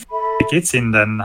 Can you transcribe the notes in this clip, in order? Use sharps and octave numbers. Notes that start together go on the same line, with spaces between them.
A4 E5 B5